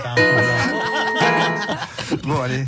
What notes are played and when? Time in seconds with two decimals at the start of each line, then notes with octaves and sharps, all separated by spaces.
0.17 F3 D#4 B4 D#5 A#6
0.71 A3 A#5
1.20 E3 F3 G#3 A#3 B4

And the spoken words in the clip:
hein, voilà. Bon, allez.